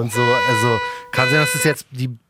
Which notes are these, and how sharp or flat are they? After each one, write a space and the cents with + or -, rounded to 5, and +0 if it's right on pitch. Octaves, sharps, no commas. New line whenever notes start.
B4 -10
B4 +20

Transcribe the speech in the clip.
und so. Also kann sein, dass es jetzt die